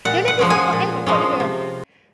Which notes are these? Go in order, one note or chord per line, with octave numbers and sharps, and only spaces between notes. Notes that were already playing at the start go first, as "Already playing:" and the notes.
A#2 F#5
F#5
F3 G#3 C#4
G#5
A#2
F3 G#3 C#4
C3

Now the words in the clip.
Det er jo lidt ligesom forældre, prøv lige at høre.